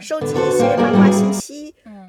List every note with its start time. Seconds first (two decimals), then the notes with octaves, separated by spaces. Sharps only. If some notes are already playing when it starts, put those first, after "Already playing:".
0.21 D3 B3
0.34 D3 F#4 A4 C5
0.59 A#3 C5 G5
0.77 A#3 G#4 A#4 C#5 D5
0.93 G3 C#4 E4 F#4
1.05 G#4